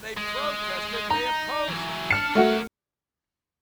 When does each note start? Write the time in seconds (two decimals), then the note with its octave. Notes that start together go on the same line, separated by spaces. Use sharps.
0.18 G#3
1.10 D#4 A#5
1.68 E3 F#3
2.11 D4 A5 F6 C#7
2.35 A3 F#4 A#4 F#5